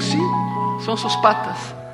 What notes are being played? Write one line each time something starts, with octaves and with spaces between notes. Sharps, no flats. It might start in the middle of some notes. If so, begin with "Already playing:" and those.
Already playing: B2 F#3 A3 C#4 C#6
B5
B5
G#5
A5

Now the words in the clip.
sí, son sus patas.